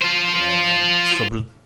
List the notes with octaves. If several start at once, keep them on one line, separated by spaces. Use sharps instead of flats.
F4 C5